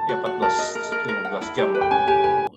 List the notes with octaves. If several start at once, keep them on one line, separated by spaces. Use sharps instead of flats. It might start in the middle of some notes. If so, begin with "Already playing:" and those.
Already playing: A5
F#4
F#4
A#4 A5
D#5
A#4
A#4
A#4
F#5
E4
G4
B4
G5
C#4 G#5
G4 G#5
B4 G#5